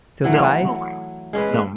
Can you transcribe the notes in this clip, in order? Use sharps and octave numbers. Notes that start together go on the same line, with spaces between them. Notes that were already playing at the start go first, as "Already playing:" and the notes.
E3 F#3 A3
G#3 C#4 G#4 B4